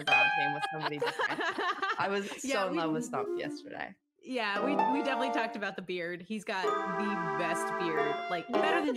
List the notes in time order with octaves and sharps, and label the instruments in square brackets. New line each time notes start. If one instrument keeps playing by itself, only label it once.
[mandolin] G5 G#5
[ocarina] D#4
B3
G#4
F4
D4
[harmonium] E3 G3 [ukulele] D#5
[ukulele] A5
[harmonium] D4 A#4 F5
[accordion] A3 E4 G4 [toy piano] G#4 D#6
[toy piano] F#4 G#4 [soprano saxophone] F5
[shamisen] F3 G#3 [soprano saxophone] G4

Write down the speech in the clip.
a Browns game with somebody different. I was so Yeah, in love with Stump yesterday. Yeah, we we definitely talked about the beard. He's got the best beard, like He's better than